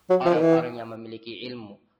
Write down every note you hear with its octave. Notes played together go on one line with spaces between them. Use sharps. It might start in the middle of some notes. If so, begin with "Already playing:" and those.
F#3
F3
D#3
E3